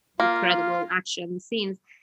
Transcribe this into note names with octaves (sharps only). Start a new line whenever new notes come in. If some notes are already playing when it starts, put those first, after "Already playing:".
A#3 F4